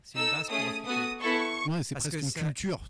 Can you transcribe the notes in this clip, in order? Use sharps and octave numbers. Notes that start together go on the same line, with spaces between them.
D#4 A4 E6
A3 C#4 G#4 D#6
B3 F#4 A4 D#6
B3 E4 A4 C#6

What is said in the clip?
C'est une base pour un futur. Ouais, c'est presque que une ça- culture.